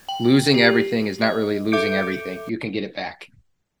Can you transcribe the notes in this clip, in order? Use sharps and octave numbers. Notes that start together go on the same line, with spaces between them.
G5 F#7
G4
D#5
A4 E5 D6 G6 C#7 D7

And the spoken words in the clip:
Losing everything is not really losing everything. You can get it back.